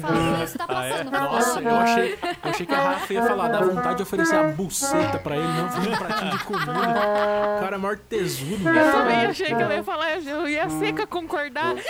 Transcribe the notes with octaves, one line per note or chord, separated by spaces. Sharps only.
E3
C#4
A#3
B3
A#3
C#4
A#3
B3
A#3
G#3
F#3
B3
E4
D#4
C#4
D#4
C#4
B3
B3
A#3
G#3
E4
D#4
C#4
B3
A#3
A#3
G#3
D#3
B2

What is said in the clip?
falar: Filho, isso tá Ah, é? passando Nossa, fome. eu achei, eu achei que a Rafa ia falar, dá vontade de oferecer a buceta pra ele, não, fazer um pratinho de comida. O cara é maior tesudo. Eu bicho, também achei que loucura. ela ia falar, eu ia seca concordar.